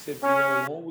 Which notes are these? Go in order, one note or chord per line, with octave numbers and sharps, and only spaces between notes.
C#4